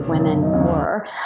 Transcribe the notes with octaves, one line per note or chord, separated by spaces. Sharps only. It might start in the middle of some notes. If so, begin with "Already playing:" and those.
Already playing: F#1 B1
F#1
F#1
D#4
D#2 C#4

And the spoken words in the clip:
women, were